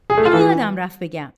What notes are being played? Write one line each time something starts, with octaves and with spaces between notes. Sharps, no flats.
G#4
A3
F4
E3